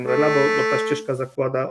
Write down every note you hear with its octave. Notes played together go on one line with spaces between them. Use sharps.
A3